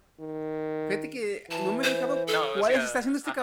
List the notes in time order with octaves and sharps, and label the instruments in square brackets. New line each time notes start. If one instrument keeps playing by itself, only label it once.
[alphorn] D#3
[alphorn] E3 [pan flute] A5
[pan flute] C5
A4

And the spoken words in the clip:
Fíjate que no me he fijado No, o cuáles sea, está haciendo este ajá.